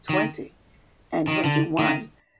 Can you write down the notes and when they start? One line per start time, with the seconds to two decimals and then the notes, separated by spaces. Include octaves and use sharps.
0.09 D#3
1.28 D#3
1.44 D3
1.79 D#3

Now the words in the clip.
20 and 21